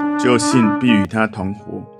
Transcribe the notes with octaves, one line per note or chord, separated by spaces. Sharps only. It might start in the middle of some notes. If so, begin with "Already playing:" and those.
Already playing: D4
D4
E4
D4
D4